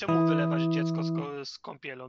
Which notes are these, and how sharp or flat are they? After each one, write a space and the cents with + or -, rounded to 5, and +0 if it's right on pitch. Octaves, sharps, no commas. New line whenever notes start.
E3 +0 E4 -10 D#6 +0